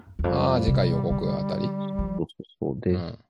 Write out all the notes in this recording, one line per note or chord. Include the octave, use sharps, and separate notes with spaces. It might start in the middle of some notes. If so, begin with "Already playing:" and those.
E2
F2 G3
C3
D3
F3